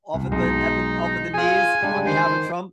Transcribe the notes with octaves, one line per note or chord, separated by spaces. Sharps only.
C2
B1 G#3 D#4
F4 G#4 G#5
G3 G#3 D4
D#3 C5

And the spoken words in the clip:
off at the off at the knees on behalf of Trump?